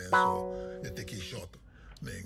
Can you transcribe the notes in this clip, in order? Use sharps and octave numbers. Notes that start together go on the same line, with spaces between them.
F#3 B4